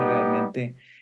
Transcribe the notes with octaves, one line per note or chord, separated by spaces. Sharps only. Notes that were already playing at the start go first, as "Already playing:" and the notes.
Already playing: G3 B3 D#4 G4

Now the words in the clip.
realmente